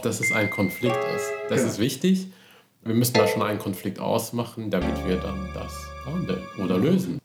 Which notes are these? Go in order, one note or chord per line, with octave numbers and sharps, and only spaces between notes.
C7
G4 G#4 C#5 E5
A4 B4 C5 D#5 F5 A5
D2 F3 G3 A3 C#4 G4 C#5 D6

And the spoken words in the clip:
dass es ein Konflikt ist. Das ja. ist wichtig. Wir müssen da schon einen Konflikt ausmachen, damit wir dann das behandeln oder lösen.